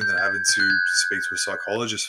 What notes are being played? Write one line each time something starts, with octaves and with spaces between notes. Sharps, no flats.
G6
G#6
G6
F#6
G#6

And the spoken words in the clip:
and then having to speak to a psychologist